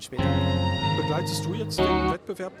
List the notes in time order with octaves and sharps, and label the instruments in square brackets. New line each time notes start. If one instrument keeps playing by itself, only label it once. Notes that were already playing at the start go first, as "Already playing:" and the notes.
[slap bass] F#2 A2 [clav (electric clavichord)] C#3 F3 C4 [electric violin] A#5
[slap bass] G#2 D#3
[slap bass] D2 [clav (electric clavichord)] F#3 C#4 D#4 [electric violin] F#4